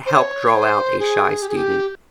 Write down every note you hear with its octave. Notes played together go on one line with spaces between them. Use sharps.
C5
C#5
C5
G#4
G4
G#4
G4